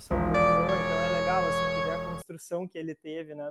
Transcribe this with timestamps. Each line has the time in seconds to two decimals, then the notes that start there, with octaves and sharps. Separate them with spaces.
0.11 E1 F3
0.34 D5
0.69 C#5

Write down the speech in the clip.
sobre o Pro, então é legal, assim, de ver a construção que ele teve, né,